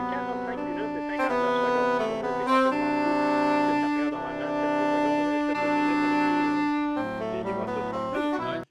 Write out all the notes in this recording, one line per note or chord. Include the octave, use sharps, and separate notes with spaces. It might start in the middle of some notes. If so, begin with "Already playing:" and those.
Already playing: C3 F#3 B3
D4
C4
C3 E3 B3
A3
B3
C4
C3 F#3 D4
C3 E3 D4
C3 F#3 D4
A2 F#3 C4
A3
G3
A3
B3
C4
D4
F#4
B2 F#3 E4